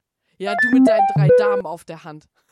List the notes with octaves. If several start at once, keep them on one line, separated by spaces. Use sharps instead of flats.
F5
A6
C4
E5
G5
D3
B4
B4